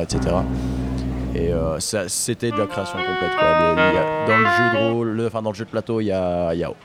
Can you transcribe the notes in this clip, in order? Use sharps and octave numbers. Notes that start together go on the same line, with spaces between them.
B1 C3
D4
F3
F#4
D#4
D#3
D#3
A3
F4
C#4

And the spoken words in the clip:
etc. Et c'était de la création complète. Quoi. dans le jeu de rôle, enfin dans le jeu de plateau, il y a